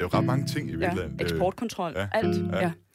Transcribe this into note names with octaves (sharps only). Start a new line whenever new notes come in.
A2 C3 E3 G3 E4
G2 F3 G#3 F4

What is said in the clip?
Det er jo ret mange ting i virkeligheden. Ja, eksportkontrol, ja, alt. Ja. Ja.